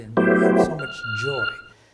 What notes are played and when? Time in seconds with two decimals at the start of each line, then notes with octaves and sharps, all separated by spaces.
0.17 F#3 A3 B3 E4 G4 C5
0.79 F6